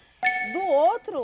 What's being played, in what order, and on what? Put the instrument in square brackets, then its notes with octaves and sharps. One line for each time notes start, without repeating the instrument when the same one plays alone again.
[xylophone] F#5 A6 C#7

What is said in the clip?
Do outro